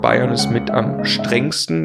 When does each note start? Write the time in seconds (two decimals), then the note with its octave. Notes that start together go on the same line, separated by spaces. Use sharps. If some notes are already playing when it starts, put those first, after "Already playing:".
Already playing: C#2
0.09 G#3
0.24 C#3
0.39 C#2 F#5
0.54 C#2
0.69 G#3 E5
0.84 C#3
0.99 G#2 D#5
1.14 G#2 E5
1.30 G#3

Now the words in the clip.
Bayern ist mit am strengsten.